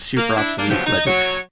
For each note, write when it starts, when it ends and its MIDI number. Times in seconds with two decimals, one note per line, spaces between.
0.17 0.33 58
0.37 0.53 62
0.37 0.53 64
0.58 0.66 58
0.58 0.66 62
0.70 0.84 47
0.70 0.84 50
0.70 0.84 53
0.70 0.84 54
0.70 0.84 67
0.86 1.03 63
1.06 1.38 54
1.06 1.38 73